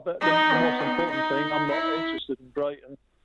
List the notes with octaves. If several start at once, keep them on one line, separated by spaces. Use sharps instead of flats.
D#4
B3
D#4
D#4
E4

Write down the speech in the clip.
But the, the most important thing, I'm not interested in Brighton